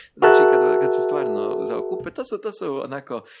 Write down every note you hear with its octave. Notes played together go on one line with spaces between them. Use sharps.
F#4 G#4 A#4 E5 A5 F#6